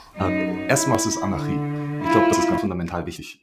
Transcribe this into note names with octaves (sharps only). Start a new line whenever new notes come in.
F#2 D#4
E4
D3
E4 F4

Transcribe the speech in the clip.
Äh, erstmal ist es Anarchie. Ich glaube, das ist ganz fundamental wichtig.